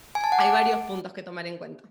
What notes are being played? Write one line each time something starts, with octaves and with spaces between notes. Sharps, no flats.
G#5
A5
F#5
D6